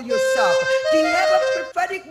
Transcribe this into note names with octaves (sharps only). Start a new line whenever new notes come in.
C5
D#5
F5
D#5
C5